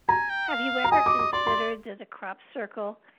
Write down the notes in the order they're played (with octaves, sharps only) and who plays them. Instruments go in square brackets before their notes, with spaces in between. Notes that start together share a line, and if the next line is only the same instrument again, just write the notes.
[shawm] G#5 [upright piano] A#5
[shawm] G5
F5
[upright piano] A#5
[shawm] D#5 [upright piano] G#5
[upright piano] D6
D6
[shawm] D5 [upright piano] C6
[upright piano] C6